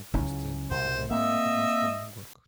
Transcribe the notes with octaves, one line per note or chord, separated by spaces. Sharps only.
C#2 F#3 C#4 E4
C2 B2 C5
A#3 C4 D#5 E5